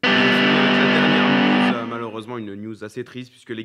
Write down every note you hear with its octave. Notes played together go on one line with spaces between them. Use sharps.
G3 B3